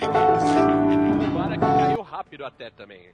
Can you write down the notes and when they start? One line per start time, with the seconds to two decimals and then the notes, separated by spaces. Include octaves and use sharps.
0.02 A1 F#4 A4
0.15 F#4 A4
0.28 E3 F#4 A4
0.42 D4 F#4
0.55 A1 E4 G4
0.82 G2
1.09 C#2
1.35 E3
1.62 C#2 F#4 A4